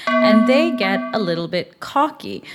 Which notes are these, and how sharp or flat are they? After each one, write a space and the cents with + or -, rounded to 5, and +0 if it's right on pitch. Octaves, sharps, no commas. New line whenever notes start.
B3 -20
B3 +5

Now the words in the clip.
And they get a little bit cocky.